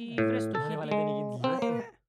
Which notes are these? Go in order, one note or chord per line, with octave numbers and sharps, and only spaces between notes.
A2
A4
G#3
C4
A#3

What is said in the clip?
ήβρες το Μα χ δεν της- βάλετε νίκη της Liverpool.